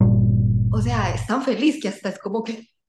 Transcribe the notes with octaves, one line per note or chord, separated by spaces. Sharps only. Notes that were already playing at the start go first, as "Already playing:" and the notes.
G1 A#2 G3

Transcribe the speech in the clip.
o sea, es tan feliz que hasta es como que